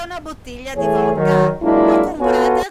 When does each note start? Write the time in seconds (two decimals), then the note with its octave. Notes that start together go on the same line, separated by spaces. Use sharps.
0.75 E3 A3 G#4 C#5
1.15 D#3 F#3
1.62 F#3 G#3 A#3 D4 E4 F4
2.20 B3 F4 F#4 A4 C#5 G#5